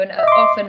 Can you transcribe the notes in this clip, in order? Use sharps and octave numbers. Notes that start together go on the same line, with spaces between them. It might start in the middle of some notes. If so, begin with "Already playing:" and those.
D#5 E5 C6 D6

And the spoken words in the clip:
And uh, often